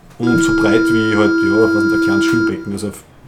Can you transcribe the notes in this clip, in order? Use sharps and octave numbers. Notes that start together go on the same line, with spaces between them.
E4 F6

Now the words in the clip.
Und so breit wie halt, ja, was ein kleines Schwimmbecken. Also